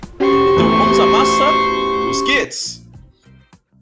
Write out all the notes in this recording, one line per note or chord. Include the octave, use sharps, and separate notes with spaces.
C#4 F#4 G4 C5 C#6
E2 A3